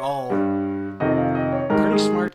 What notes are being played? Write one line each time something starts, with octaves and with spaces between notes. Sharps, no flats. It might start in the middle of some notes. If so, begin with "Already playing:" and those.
Already playing: C#5
G2 G3
F2 C3 D#3 D#5
F5
D#5
C#5
G#2 D#3 G3 A#4
G#4